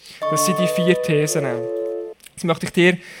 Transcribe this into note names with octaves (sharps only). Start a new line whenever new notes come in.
D3 D#5 C#6
B4 D#5
F4 A4 C#5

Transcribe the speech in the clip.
Das sind die vier Thesen. Jetzt möchte ich dir